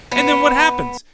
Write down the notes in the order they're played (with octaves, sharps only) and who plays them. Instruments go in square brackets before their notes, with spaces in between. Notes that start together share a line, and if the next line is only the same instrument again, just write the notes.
[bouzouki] B3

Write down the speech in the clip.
And then what happens?